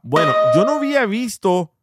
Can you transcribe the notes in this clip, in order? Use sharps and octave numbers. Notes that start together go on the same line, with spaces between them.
D#5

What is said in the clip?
Bueno, yo no había visto